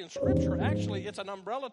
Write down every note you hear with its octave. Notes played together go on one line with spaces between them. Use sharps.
C#5
E2 C3 D#3 G#3 C#4 C5 D5
G#2 F3 G#3 B3